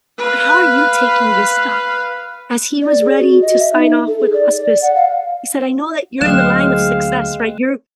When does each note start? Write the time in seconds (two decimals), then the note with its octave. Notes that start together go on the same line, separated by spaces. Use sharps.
0.18 B4 F5
2.82 D5
3.02 G#4
3.20 F#4
3.42 D#5
3.59 E5
3.74 D#4
4.07 A4
4.19 G#4
4.34 D5
4.57 D5
4.82 F#5
4.95 F5
6.21 D2 F#3 G#3 A#3 C4 F5 F#6 E7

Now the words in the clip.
but how are you taking this stock? As he was ready to sign off with hospice, he said, I know that you're in the line of success, right? You're,